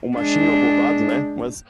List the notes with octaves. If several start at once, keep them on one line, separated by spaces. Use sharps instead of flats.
G#3 D4